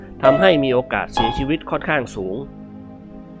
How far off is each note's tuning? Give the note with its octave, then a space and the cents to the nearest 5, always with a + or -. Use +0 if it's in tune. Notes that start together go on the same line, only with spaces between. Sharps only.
E5 -15
G#5 +15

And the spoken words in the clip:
ทำให้มีโอกาสเสียชีวิตค่อนข้างสูง